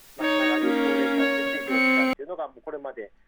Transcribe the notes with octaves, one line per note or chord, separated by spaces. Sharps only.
D#4 C#5
A#3 C#4
C#5
C4 C#7